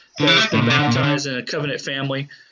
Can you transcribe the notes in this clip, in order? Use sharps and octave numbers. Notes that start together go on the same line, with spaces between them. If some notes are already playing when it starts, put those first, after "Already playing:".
D3
E3
A3
A2
A#2
C3
D3
A#2
C3
D3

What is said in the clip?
that has been baptized in a covenant family,